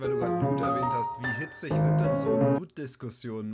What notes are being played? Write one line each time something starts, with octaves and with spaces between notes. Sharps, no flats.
G#4
F3
C#3
D#6
A#5
A6
G#1
C#4
A3
C#3